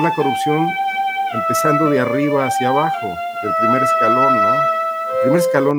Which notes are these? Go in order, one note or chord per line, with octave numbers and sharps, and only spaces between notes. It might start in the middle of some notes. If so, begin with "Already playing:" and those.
Already playing: A5
G5
E5
D5
G5
F5
E5
C5